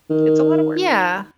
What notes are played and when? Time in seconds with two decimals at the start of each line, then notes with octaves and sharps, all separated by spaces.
0.10 D#3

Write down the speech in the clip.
it's a lot of work. Yeah.